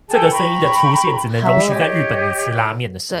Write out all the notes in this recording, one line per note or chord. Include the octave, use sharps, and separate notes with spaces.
G#4 A4 G5 A5
G5 A#5 B5 C#6
E5
G4 C#5 D#5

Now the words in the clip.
这个声音的出现只能容许在日本你吃拉面的时候。